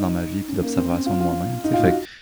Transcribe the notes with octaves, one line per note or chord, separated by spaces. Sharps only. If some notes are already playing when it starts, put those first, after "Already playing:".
Already playing: D#4
C#4
A#3
C4
C#4
F4
F4
D#4
F4
F#4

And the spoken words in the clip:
dans ma vie, puis d'observation de moi-même, tu sais, fait Mm. que